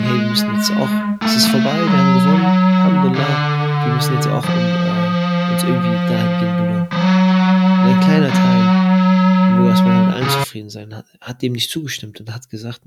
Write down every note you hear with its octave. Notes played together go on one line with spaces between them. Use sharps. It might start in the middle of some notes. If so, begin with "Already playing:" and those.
Already playing: G#3
A3
A3
G#3
F#3
D3
F3
F3
F#3
F#3
C#3